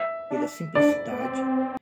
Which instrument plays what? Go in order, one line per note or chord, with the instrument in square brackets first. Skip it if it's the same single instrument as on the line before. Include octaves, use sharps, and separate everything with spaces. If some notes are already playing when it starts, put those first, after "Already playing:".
Already playing: [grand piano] E5
[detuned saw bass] D4
[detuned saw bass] D4 [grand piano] D5
[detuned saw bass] B3
C4